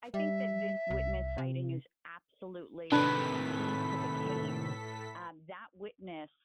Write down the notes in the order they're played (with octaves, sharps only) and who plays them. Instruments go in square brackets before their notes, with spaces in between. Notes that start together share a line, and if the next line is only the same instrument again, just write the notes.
[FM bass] G3 [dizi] E5
[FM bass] C2
C3
[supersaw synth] A2 A4 B6 [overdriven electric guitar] C3 D#3 [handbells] D4 [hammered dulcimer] B4